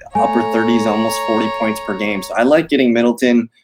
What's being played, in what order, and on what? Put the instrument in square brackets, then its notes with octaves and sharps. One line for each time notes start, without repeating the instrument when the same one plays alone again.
[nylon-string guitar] A3 [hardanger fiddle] C#5 A#5 [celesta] G#5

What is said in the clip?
upper 30s, almost 40 points per game. So I like getting Middleton.